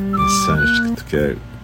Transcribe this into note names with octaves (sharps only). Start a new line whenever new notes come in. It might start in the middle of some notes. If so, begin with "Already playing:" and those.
Already playing: G3
E6
D6
A#3 F#6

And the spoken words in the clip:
em sânscrito, que é